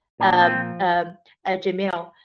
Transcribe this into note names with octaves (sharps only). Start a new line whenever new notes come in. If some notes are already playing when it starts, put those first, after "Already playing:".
A#2 D4
C4
F3